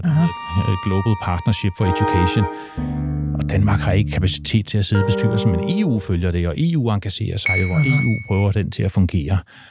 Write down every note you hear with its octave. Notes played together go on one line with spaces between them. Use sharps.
A#5 D6
D#4 G#4 A#4 G5
D2 A3 B3
G3 A#4
C#7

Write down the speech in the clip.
Der hedder øh, Global Partnership for Education. Og Danmark har ikke kapacitet til at sidde i bestyrelsen, men EU følger det, og EU engagerer sig jo, og EU prøver den til at fungere.